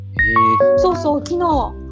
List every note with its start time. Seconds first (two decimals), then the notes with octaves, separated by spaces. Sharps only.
0.19 A#6
0.36 C#6
0.60 C#5